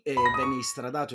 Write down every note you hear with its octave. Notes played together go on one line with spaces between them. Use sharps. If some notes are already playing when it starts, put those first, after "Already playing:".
B5
A#6
D#6
C#6